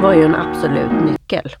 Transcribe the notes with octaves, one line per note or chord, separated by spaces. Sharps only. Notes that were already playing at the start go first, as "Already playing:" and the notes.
Already playing: D#2 D#3 A#3 F#4
A#2 F#3 A#3 D#4